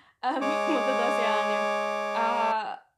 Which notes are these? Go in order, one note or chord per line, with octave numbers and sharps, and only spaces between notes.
G#3 C#5 D6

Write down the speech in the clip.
Äh, mu- mutta tosiaan, niin, äh,